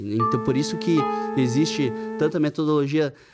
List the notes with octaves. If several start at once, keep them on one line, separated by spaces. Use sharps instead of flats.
A3 A4 D6
G#4 G#5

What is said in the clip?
Então, por isso que existe tanta metodologia,